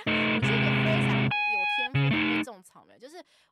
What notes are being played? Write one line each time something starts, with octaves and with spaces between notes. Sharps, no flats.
A3 D#4
C3 G#3
G#5
C#3
A3 D#4